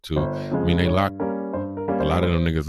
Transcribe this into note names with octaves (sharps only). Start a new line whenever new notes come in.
G1 C5
F2 C#3 F3 G#3
G2 C#5
G3 A#3 C#4 A#4
G2 C5
A#4
G3 A#3 C#4
C5
C5